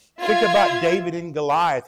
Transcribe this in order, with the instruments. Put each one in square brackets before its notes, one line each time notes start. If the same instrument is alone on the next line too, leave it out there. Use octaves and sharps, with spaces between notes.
[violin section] F4 E5 G#6